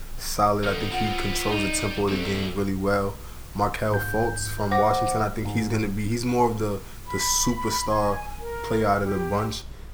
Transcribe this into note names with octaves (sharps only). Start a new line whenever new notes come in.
B2 D3 G3 D#4 A4
B3 C4 F4 F#5
G3 D#4
F#3 G3 A3 C4 E5
G#2 G6
C5 F#5 D6 A#6
G#1 G#2
B5
G#5
A#4
G4